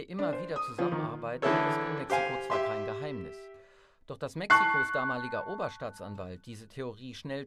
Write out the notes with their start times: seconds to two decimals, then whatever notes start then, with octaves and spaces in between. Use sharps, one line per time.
0.19 D4
0.33 C5
0.56 D#6
0.78 F3
0.92 D#3
1.42 D3 E3 E4 G#4 A4 C#5
2.10 G4 C5 F5 G#5
2.50 G4 E5 C6
4.50 A5 C#6 F#6 C7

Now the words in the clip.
immer wieder zusammenarbeiten, ist in Mexiko zwar kein Geheimnis. Doch dass Mexikos damaliger Oberstaatsanwalt diese Theorie schnell